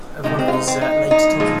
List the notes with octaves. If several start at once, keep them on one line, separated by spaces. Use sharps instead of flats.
C3 F3 G#3 D#4
C4
F4
D#4
C4
D#4
D#4
A#2 F3 G#3